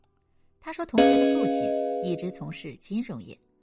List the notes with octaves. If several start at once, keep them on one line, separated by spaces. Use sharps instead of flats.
C#4 G#4 B4 D#5 F5